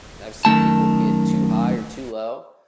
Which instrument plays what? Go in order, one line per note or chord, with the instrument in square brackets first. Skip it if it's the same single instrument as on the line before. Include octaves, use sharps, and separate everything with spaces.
[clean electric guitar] F#2 D#3 A3 A5